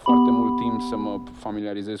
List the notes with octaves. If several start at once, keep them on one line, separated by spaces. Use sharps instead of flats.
B3 G4 B5